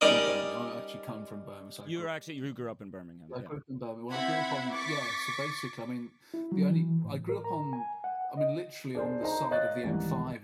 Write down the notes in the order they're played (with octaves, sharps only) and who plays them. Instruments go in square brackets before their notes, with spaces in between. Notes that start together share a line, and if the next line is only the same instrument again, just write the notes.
[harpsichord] G3 C#4 D#4 A#4 D5 D#5
[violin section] C4 E4 E5 F#5 B5 G#6
C#6 D6 A6 B6
[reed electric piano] E4
F#3
E3
A2
A#4
A#5
G#5
F#5
D#5
[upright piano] D4 G#4 A#4 C5
D#4 C5 A#5
C#5 D#5 F5 C#6 F#6 A6
C2 G#2 D#3 E3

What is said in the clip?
in Birmingham. I actually come from Birmingham. So you were actually you grew up in Birmingham. I yeah. grew up in Birmingham. Well, I grew up on yeah. So basically, I mean, the only I grew up on. I mean, literally on the side of the M5,